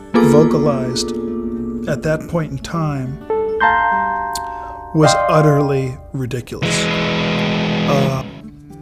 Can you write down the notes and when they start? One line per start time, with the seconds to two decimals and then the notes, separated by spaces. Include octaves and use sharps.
0.14 A#3 B3 F4 G#4 A4 D6
3.30 A4
3.61 F5 A5 A#5 C6 G6
5.03 D5 D#5 F5 G5 C6
6.63 E3 G#3